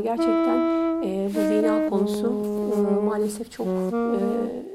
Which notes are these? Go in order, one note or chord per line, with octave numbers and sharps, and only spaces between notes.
E4
D#4
D#4
G#3
F#3
A#3
A#3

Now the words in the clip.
gerçekten e, bu zina konusu e, maalesef çok e,